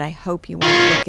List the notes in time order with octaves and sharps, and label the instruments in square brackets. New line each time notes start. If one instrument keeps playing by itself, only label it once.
[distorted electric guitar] D#3 C#4 [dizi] F4